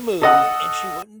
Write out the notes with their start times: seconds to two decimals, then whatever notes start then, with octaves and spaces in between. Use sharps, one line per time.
0.22 A4 D#5 F#5